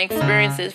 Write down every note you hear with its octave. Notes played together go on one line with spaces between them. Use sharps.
A3
D#4
C#3